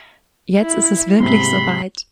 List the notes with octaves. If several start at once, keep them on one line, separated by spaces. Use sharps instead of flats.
E4
G#2 C3 B5 C6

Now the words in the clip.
jetzt ist es wirklich soweit.